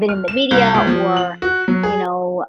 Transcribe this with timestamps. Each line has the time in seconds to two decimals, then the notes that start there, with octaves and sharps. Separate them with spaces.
0.09 F6
0.28 E7
0.51 C2
0.74 C#2
0.87 F3
1.17 F#7
1.42 F#4
1.68 F#3
1.83 G#4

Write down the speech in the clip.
been in the media or, you know,